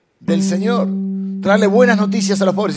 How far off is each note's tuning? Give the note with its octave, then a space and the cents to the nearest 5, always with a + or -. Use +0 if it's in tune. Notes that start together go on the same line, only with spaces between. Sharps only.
G3 -25
G3 -5